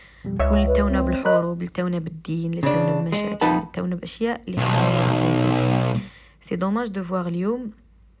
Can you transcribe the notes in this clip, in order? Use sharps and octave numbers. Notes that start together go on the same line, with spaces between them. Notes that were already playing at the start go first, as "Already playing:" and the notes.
F2 B2 G3
C#2 C#5 D#5 E5
B4
C4
A#4 D#5 B5 F#6
C#3 D4
G#3
F2 F3 D#4 B4 F#5 A5
B1